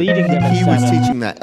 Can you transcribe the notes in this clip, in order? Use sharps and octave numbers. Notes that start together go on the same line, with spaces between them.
F3 D#5
F5
A#2 G#5
F#5
B3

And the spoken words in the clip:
leading he, them in he was teaching that.